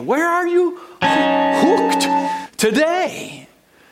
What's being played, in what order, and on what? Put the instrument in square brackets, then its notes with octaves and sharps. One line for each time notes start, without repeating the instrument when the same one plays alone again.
[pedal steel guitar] F#3 C#4 D#4 [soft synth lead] A5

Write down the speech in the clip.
Where are you hooked today?